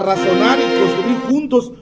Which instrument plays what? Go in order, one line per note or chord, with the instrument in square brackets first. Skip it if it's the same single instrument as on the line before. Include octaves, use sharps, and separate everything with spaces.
[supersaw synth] C4 [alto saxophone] F4 [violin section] A#4 C5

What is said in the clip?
razonar y construir juntos